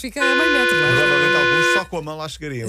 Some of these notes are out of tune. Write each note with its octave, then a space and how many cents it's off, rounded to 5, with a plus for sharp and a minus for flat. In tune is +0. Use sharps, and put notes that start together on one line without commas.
F4 +0 B4 +0